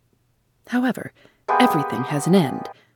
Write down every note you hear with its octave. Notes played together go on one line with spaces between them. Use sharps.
G#3 A#3 B3 G4